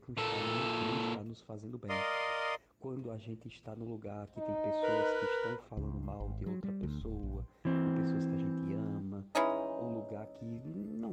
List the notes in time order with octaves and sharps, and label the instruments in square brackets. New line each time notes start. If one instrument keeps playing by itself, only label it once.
[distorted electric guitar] A#2 A4
[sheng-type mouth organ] A#4 D5 D#5 F5 C6 D#6
[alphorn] D#4
[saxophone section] A#4 B4
[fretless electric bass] C#2
G#1
F#3
G3
D2
D#1
A#1
[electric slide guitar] E3 C4
[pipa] E3 G#3 C#4 D#4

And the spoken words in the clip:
não está, não, não está nos fazendo bem. Quando a gente está no lugar que tem pessoas que estão falando mal de outra pessoa, de pessoas que a gente ama, um lugar que não